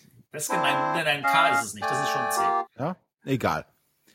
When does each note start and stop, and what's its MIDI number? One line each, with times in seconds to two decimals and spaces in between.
0.49 0.97 60
0.49 0.97 62
0.49 0.97 64
0.49 0.97 72
1.23 1.60 61
1.23 1.60 75
1.23 1.60 77
1.82 2.36 57
1.82 2.36 74
1.82 2.36 79
1.82 2.36 80
2.36 2.61 58
2.36 2.61 65
2.36 2.61 67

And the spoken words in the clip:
Descent, nein, nein, K ist es nicht, das ist schon C. Ja, egal.